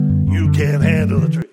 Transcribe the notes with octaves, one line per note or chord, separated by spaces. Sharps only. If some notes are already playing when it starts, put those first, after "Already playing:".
Already playing: D3 G3 B3
F#2
F#2
D3
D3
G2 F#3 A3
G2
D3 E3